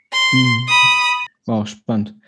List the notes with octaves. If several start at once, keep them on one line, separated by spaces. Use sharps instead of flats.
C6
B5 D#6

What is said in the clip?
Mhm. Wow, spannend.